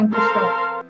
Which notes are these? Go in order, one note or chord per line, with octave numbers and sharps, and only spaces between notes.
A4 A#4 C5 F5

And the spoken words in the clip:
um cristão.